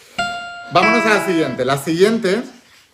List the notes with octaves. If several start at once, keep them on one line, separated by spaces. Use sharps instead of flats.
F5
E4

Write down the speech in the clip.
Vámonos a la siguiente. La siguiente,